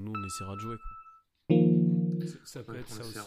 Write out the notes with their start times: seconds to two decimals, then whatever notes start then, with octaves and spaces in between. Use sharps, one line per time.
0.15 E6
1.50 D#3 F3 A#3